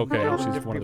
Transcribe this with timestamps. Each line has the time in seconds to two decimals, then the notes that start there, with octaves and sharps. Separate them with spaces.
0.10 D4
0.17 C5
0.24 A4
0.30 F4
0.37 C4